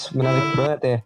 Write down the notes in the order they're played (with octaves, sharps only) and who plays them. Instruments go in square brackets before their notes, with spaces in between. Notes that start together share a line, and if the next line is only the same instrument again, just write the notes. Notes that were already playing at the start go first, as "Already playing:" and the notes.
[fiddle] E4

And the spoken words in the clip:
menarik banget ya.